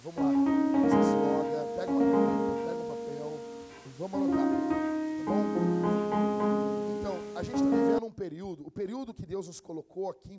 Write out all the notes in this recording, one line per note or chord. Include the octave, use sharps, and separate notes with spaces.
C#4
C#4
D#4
C#4
A#3
G#3
A#3
C#4
A#3
G#3
A#3
C#4
F4
D#4
F4
D#4
G#3
F3
G#3
G#3
G#3
C#4
A#3